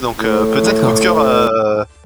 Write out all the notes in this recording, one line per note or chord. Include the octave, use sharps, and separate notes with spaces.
A2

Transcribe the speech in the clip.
Donc euh, peut-être coup de cœur à,